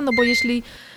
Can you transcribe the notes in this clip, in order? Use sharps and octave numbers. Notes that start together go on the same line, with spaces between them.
C7
A#6
C7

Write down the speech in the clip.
No bo jeśli